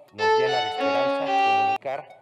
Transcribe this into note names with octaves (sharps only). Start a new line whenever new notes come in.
A4
F#5
C#4
G4